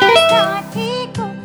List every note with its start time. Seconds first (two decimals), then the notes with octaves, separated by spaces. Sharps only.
0.02 G4
0.09 A#4
0.16 E5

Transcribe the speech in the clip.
साथीको